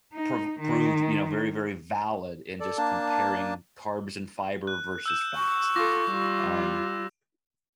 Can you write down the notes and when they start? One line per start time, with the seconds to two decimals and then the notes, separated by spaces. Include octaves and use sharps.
0.13 D#4
0.61 D#3
2.60 A4 D5
2.78 A#3 D4 A5
4.67 F#6
5.06 E6 G6 E7
5.35 C#6
5.75 F4 A4 D6 A#6
6.09 G3 F4